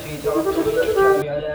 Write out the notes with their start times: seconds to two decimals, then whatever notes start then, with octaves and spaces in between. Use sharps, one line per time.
0.24 A4
0.35 E4
0.45 G4
0.55 E4
0.65 A4
0.76 B4
0.86 A4
0.95 G4